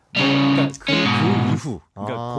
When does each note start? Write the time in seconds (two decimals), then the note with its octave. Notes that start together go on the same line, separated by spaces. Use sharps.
0.16 C#3 G3
0.88 G#3 C#4
1.05 G#2 B2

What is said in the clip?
뭐 그러니까 그그 이후 그러니까 아.